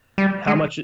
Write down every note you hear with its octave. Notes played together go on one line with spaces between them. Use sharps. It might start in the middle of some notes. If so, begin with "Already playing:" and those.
G3
G#3